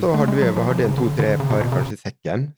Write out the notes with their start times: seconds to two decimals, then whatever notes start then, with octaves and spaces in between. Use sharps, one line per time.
0.14 A3
0.28 G#3
0.42 F#3
0.56 F3
0.70 F3
0.84 C#3
0.98 D3
1.19 D3
1.40 C#3
1.50 C3
1.61 B2
1.72 C#3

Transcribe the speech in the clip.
så hadde vi, hadde en to-tre par kanskje i sekken.